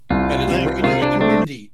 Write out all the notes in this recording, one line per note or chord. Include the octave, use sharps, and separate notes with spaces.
C2 F4
C3 G3
C3 F4
D4
A3 C4 D4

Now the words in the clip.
And it's rainy it- and windy.